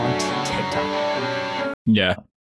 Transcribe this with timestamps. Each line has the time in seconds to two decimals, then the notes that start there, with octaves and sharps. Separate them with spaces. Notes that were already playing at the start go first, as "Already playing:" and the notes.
Already playing: F#2 A3 D4 F#4
0.28 A2 C#3 F#3 B3
0.50 F#2
0.72 G2 G3 D4 A4
0.93 A2
1.15 G2 B2 F#3 C#4 G4
1.57 A3 C#4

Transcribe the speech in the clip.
on t- TikTok. Yeah.